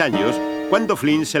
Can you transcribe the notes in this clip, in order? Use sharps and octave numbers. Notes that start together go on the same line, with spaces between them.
D#4 A4 D5 F#5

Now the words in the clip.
años cuando Flynn se